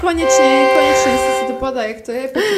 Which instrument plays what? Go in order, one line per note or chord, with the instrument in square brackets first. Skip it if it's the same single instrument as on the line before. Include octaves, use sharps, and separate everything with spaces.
[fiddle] G4 C5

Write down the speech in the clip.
konečne, konečne si si to povedal, jak to je.